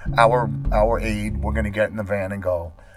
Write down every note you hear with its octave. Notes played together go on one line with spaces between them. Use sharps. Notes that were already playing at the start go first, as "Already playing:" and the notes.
E2 C#3
F1 G#3
C#2